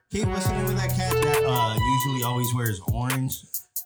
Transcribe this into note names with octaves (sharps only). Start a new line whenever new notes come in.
F#3
A4
B5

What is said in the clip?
Keith, what's the name of that cat that uh usually always wears orange?